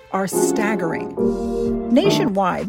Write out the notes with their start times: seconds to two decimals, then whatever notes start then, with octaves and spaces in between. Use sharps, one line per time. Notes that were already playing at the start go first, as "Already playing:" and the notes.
0.32 C3 F3 G#3 C#4 F#4
1.17 A#2 G3 A#3
2.04 D#3 F#3 A3 D4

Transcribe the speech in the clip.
are staggering. Nationwide,